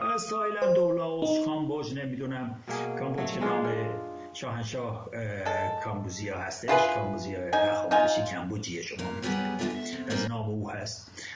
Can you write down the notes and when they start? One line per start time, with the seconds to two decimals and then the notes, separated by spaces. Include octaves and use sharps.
0.02 D#6
0.62 C5
1.22 D#4
2.68 B2 A#3 G#4
3.18 F#3 A3
3.40 E3 G#3 D4 F4
3.64 F4
5.45 G#3 A4
6.68 E4 F4 G#4 B4
7.53 D#4 G#5
7.91 D#4 F4 G#5
8.98 G2 A#2 A#4
9.22 F#3 G3 B3 G4 G#4 F#5
9.59 G#3 D4 E4 F4 A4 E5
9.70 E5
9.93 C3
10.10 G3 A#3 B3 C#4 C5 C#5